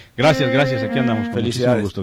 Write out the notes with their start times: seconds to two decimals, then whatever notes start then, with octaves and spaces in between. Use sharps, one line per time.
0.20 C4
0.88 A#3